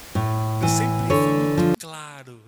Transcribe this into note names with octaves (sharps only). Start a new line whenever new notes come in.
A2
E3
D3 C#5
F3